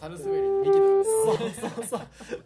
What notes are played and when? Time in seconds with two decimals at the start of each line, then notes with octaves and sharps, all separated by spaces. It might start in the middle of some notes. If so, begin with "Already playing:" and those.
0.24 G4
0.65 G4
1.05 A4